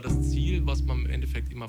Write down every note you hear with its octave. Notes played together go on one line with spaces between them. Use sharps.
C2 D3